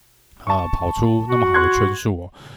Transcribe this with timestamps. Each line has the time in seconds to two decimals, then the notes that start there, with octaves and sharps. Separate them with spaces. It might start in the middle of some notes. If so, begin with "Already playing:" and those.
0.47 A5 C#6
1.29 F#4
1.54 C6 F#6 G#6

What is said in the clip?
呃跑出那么好的圈数哦。